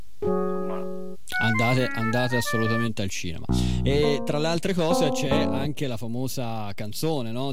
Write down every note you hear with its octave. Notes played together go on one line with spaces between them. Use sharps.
F#3 F#4 G#4
F#5
C6
C#4
A4
G#5
A#5
D5
D5
B1
A#3 C5
B3 C4
F#2 A3 C#4 C5 E5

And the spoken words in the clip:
insomma Andate, andate, assolutamente al cinema. E tra le altre cose c'è anche la famosa canzone no?